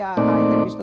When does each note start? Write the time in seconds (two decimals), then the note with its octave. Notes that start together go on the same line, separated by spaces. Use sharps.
0.17 A#2 A3 C4 D#4 D5